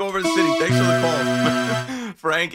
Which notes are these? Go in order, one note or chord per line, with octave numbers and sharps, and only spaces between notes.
E4 C#6
B2 E5 G6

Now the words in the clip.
over the city. Thanks for the call, Frank,